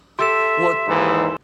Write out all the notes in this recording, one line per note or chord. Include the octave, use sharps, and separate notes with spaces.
G4 A4 E5 C6 E6 E7
D#2 G#2 E3